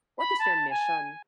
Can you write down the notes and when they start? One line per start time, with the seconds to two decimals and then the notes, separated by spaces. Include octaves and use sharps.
0.19 B5
0.39 A5
0.70 G#5